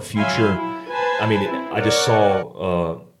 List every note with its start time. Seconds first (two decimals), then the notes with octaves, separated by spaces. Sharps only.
0.17 F#3 E5 F5 G#5 B5 C6
0.53 E4
0.90 B4 C5 G#5 A5 B5
1.47 C4 E4
1.78 A#4 C#5 D5 F#5